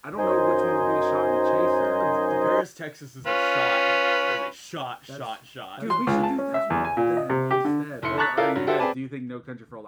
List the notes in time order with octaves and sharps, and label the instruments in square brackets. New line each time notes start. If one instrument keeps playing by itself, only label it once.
[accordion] F#2 D#4 C5 D#5 G#5 G6
[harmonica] C#4 F4 B4
[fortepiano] C6
C#2
A5
C#4
E5
E2
G#5
A#2
D#5
C3
G4
D3
[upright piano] F1 E4 C6 C#7
A5 A#5 C#6 F#6 A6 B6
E4 F4 A4 A#4 D5 F5
G2 F#3
F#4 G4 A4 C5 E5
C4 G#4 B4 D5 A5